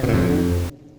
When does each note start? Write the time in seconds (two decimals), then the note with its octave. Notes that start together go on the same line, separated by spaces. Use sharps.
0.03 B2
0.08 A2
0.13 F2